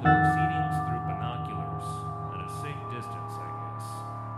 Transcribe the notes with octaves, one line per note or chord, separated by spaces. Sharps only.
F2 D#3 F#5 E6 A6